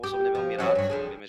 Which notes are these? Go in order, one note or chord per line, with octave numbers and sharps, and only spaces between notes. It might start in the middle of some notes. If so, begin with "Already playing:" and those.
G4
F3
E3 F#3 C#4
G2 F#3
F2 D3 G#4